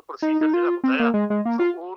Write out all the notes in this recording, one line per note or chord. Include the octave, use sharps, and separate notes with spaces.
D#4
D#4
F4
C4
A#3
G#3
G#3
A#3
F4